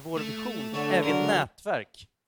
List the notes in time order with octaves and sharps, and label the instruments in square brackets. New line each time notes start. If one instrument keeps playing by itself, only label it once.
[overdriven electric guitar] A3
[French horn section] D3 [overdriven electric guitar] A3 [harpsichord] C#4
[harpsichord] C#3 F#3 [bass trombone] D4 [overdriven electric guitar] A#4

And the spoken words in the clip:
vår vision, är vi ett nätverk